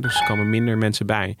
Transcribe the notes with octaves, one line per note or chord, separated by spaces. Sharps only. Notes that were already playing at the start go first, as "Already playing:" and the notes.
F#6
A6
G#5
C#7